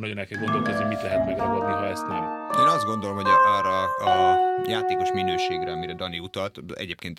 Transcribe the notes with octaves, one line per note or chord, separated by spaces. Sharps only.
A#2 D#3 G#6
F3 A3 B3 D6
D5 E5 F5 G#6
C2 F#2 A#2 E5
A#3
D#4
A5
D5
C5
F#4 F#5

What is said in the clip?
nagyon el kell gondolkozni, mit lehet megragadni, ha ezt nem. Én azt gondolom, hogy arra a játékos minőségre, amire Dani utalt, egyébként